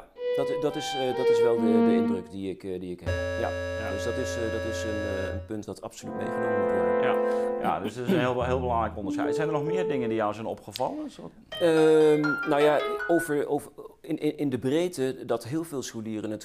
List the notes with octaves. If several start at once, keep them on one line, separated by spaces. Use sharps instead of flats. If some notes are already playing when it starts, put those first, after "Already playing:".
B4
G5
A#4
A#3
F2 C#5
A3 B3 C4 F4 B4
E2
D4
A4
A4
D#5
F5
C5
F6
G4
E4
G#4
F#6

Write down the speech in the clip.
Dat, dat, is, uh, dat is wel de, de indruk die ik, uh, die ik heb. Ja. ja. Dus dat is, uh, dat is een, een punt dat absoluut meegenomen moet worden. Ja, ja dus dat is een heel, heel belangrijk onderscheid. Zijn er nog meer dingen die jou zijn opgevallen? Uh, nou ja, over, over, in, in, in de breedte dat heel veel scholieren het